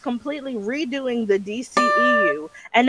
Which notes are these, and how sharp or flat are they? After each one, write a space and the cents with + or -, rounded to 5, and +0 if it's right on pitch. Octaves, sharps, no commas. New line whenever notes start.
D5 +15